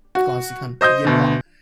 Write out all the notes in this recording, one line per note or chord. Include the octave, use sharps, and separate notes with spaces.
F#4
C5 D#5 D#6 G6
D2 B2 D3